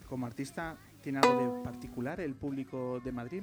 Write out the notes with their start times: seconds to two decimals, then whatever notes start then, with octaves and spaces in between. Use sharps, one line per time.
1.23 B3 B4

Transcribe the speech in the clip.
Como artista, ¿tiene algo de particular el público de Madrid?